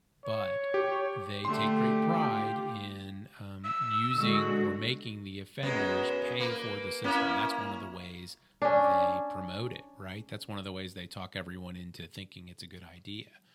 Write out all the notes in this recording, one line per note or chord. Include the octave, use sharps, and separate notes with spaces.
C#5
G4
D3 A3 G4 C6
F4
E6
D3 G#3 F#4
F#2 G#3 B3
A#3 B4
A#3 C#4 E4
C#4 D4